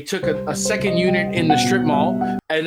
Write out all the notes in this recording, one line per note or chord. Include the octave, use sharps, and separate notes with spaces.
C2 C5
G3
C5
C2
D#5
C2 G5
B2
F#5
B2
G3 E5
G3 F#5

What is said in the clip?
took a, a second unit in the strip mall, and